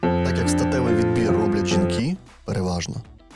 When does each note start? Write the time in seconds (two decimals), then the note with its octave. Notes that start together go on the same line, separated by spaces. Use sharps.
0.03 F2
0.45 D4
0.87 F4
1.29 F3
1.71 F2